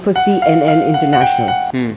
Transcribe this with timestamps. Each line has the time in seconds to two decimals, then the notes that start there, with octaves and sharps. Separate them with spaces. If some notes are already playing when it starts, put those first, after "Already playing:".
0.16 F#5
0.42 F5
0.68 F5
0.94 F#5
1.13 F#5
1.21 G5
1.48 F#5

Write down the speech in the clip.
for CNN International. Hmm.